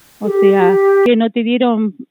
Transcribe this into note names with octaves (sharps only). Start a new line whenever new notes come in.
A4
G4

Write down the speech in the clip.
O sea, que no te dieron